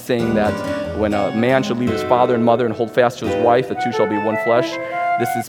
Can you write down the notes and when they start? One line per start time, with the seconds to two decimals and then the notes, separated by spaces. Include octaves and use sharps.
0.19 D2 G3 G#3 B3 B4 C#5
0.44 G2 A#3 C#4 D4 B4
0.64 C#4 D4
0.84 E2
1.10 C3 C4 C#5 F#5
1.49 G#3 C4
1.87 A3 D#4 F#4 C5
3.24 D#4 F4 G4 B4
3.75 F#5
3.93 A4
4.12 A5
4.31 E5
4.55 E4
4.71 C5
4.91 F5
5.19 F#5